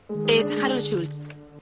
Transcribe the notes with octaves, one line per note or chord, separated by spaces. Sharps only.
G#3
D#3
G#4
D3
D4
G#3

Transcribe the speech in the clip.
Es Harold Schultz.